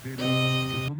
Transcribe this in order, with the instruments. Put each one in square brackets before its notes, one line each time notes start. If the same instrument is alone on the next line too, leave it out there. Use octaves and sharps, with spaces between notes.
[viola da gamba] C3 D#5